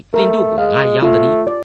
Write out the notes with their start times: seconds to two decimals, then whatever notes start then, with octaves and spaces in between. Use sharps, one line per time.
0.14 A3 A#4
0.58 G#3 F5
1.02 A3 F4
1.47 D5